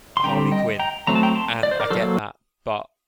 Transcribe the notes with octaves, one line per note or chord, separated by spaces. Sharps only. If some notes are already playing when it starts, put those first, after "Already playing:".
C6
D3 G3 C4 G5 A#5
D#5 G5
G5 A#5
F#3 A3 C4 A#5
A5
G5 A#5
A5 C6
D5
C5
A#4 D5
F#3 A#3 A4 C5